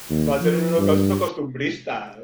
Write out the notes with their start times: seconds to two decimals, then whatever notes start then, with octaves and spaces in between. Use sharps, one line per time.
0.10 D#2
0.41 F3
0.78 G2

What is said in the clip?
va a ser un holocausto costumbrista,